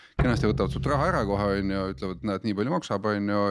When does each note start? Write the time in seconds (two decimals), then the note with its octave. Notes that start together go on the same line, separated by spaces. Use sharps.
0.18 F#1 C2 C#3 E3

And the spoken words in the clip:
kenasti võtavad sult raha ära kohe on ju, ütlevad, näed, nii palju maksab, on ju